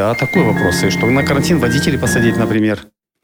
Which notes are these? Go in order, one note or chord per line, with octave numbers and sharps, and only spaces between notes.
C7
F1 F2 C#3 F3 A#6
G#6
C7
C7
F1 F2 D#3 A#6
G6
C2 A#2 F3 G#6
A#6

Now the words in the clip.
А такой вопрос, и что на карантин водителей посадить, например.